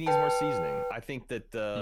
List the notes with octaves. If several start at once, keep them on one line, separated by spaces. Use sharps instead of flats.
B4 G5 A5